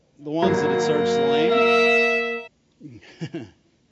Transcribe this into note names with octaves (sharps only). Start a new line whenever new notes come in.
G#1 F#3 A#3
E5